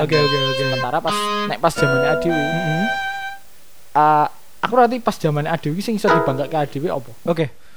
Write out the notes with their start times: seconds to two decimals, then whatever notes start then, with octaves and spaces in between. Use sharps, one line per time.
0.13 C5
1.09 G#3
1.76 E2 B3 E5 F6
2.30 G5
6.08 E4 G#4 A#4 B4